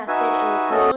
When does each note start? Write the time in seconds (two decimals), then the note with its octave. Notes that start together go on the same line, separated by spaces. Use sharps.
0.08 D#4 F#4 B4 E5 G#5
0.70 A3 C#4 F#4 A4 D#5